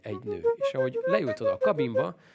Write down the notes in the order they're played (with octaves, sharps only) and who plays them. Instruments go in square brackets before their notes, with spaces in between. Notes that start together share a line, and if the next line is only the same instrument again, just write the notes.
[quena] F#4
G#4
A#4
C#5
C5
A#4
C5
C#5
D#5
C#5
C5
A#4
C5